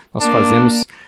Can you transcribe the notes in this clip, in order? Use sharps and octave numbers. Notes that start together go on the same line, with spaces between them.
A#3 D4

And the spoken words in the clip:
Nós fazemos,